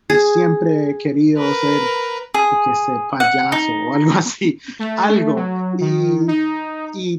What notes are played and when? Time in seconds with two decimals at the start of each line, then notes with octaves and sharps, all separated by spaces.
0.10 G#4
1.37 A#4 B4
2.34 G#4
3.20 F#5
3.52 D#4
4.79 A3
5.35 F#3
5.80 D#3
6.27 D#4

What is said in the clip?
siempre he querido ser, yo qué sé, payaso o algo así, algo. Y, y